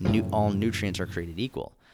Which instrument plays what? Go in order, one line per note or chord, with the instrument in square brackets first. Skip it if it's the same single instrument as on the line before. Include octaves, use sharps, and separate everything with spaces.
[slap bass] F#2 A2 C#3 F3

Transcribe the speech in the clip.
all nutrients are created equal.